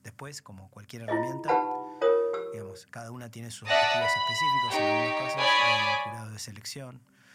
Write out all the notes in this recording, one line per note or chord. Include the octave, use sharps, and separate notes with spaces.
E4 F4 G#4 D#5
D#4 G4 B4 F#5 A5 B5
F4 A#4 C#5 D#6
G4 E6
D5 E5 F#5 A5 D#6 A#6
B5
D#4 G4 C#5 G5
C#5 D5 G#5 B5 D6 D#6